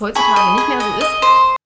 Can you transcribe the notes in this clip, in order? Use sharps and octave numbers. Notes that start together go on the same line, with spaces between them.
G#4 B5 C#6
D#5
G#4
D#5
D#5
C5